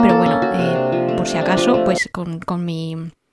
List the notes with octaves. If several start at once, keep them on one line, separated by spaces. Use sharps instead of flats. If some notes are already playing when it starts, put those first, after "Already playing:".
Already playing: A#3 C#4 F#4
A4
C#4
F#4
C3
D4
F3
A3
C3
D4
F3
A3